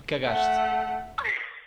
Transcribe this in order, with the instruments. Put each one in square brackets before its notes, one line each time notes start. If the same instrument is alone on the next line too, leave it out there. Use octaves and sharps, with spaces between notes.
[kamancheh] A3 F#5